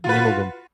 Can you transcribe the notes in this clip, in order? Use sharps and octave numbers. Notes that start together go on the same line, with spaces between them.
F4 F#4 B4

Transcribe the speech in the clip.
Nie mogą